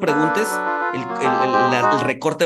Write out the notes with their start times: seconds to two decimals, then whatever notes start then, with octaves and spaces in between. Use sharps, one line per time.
0.07 A#3 A4 B4
0.22 D4
0.37 F#3
0.51 D4
0.66 F4
0.80 F4
0.95 F#3
1.09 A#3
1.24 G#3 G4 A4
1.39 C4
1.53 G#3 G4
1.68 D#4
1.82 G#3 F#4
1.96 F#4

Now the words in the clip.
preguntes, el, el, el- la- el recorte